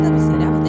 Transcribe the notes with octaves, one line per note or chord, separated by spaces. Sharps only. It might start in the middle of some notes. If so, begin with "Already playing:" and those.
Already playing: D#2 D#3 G#3
D#2
D#2